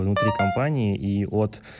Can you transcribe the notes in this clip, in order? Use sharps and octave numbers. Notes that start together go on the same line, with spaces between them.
D5
A#5
F5